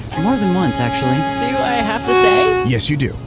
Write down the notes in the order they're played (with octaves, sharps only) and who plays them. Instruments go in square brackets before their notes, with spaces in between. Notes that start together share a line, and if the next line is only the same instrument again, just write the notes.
[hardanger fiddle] C#4 G#4
[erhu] F#4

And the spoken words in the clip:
More than once, actually. Do I have to say? Yes, you do.